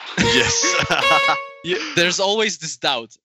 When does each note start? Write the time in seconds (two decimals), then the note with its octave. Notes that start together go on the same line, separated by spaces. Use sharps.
0.23 A#4
0.62 C#5
1.01 C#5